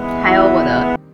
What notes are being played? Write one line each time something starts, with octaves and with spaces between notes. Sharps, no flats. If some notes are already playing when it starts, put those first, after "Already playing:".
Already playing: E3 G#3 B3
E4 F#4